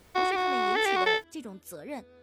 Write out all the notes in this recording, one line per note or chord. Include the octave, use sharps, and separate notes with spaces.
F#4
G4
F#4
A4
G4
F#4
A4